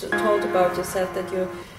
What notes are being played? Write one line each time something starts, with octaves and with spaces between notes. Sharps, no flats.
G#2 G#3 F4 G#6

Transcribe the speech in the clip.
told about yourself that you're